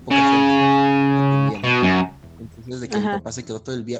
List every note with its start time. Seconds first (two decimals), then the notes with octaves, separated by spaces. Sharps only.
0.11 C#3
1.64 B2
1.82 F#2